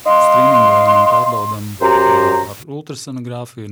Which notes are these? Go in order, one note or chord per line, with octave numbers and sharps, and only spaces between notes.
D#5 F5 C6
F#2 G4 C5 A#5